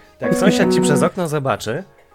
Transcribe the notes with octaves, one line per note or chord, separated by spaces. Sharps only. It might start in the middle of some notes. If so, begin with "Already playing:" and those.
B3 C#5
B3
F#3
B3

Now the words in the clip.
to jak sąsiad ci przez okno zobaczy,